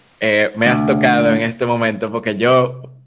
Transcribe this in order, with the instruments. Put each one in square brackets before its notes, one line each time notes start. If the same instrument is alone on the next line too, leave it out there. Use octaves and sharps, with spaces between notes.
[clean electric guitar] D2